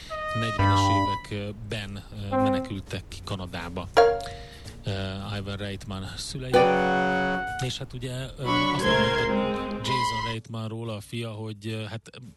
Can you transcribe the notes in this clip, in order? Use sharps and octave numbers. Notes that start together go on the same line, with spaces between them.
D#5
G2 B5
C4
A#4 C#5 F5
C#3 F#3 F#4 B4 D5 F#5 G5
F#3 D4 B5 C#6
C#2 A3 A#4 C5 C6 G#6
G#3 C4
B5 C6